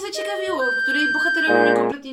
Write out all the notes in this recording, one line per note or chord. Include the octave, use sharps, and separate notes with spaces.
D#5
G6
A#2 G#3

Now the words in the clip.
zaciekawiło, w której bohaterowie mnie kompletnie